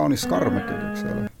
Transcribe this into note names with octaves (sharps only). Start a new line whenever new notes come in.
B3
C#4
B3
A#3
G#3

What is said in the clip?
kaunis karm ikkagi, eks ole